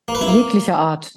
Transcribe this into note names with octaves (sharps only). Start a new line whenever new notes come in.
A#3
B4
E4
A#3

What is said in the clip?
jeglicher Art.